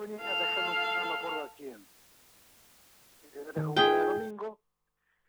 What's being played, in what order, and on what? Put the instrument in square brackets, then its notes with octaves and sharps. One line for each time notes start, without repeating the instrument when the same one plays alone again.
[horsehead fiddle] A4 F5
[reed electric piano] D#3
[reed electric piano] D#4 F4 G#4 [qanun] G5